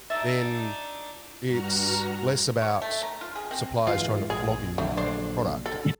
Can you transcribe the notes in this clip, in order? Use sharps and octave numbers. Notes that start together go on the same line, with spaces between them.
D4 D#4 E5 A6
G2 F#4 A#5 F6
C#5
A3
A#5
F4
G#4
C4
G#2 E3 F4
A#1 G#4
A#1 D3 F#3 A3
D4 C5
A4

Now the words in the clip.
then it's less about suppliers trying to flog you product,